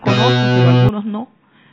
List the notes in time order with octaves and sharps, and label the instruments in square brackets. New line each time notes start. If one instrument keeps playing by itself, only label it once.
[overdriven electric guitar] B2 D#5